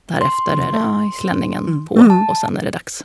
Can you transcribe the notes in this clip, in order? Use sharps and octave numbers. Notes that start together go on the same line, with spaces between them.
C6
A5